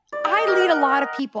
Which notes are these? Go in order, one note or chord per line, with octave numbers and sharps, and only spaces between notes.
D5
G5
D#5
A#4
F#5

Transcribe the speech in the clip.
I lead a lot of people.